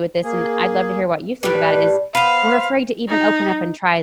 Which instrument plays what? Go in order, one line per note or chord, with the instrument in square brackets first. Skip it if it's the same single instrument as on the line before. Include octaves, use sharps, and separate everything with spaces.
[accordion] A#3 G#4
[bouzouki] A2 G3 [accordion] B4
[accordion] B3 [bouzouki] B4 C5 [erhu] F5
[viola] D#4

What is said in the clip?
with this, and I'd love to hear what you think about it, is we're afraid to even open up and try